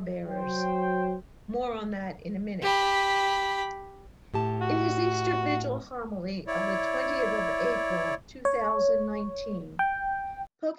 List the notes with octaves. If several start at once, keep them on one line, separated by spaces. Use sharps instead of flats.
F#3 C5 G5
G4 B5
A2 G4 A5
F#4
E4 C#5 D5
C#5
G5